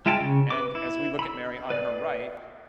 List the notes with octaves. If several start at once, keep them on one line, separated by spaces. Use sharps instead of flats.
G#3 F4 E5 G5 A5
C#3
B4 D6
E4
B5 E6
B4 D5